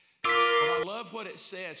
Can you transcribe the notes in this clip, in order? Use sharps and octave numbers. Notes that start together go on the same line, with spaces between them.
F4 A#4 D6 E6 B6